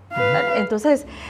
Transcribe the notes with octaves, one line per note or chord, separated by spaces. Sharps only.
B4 F5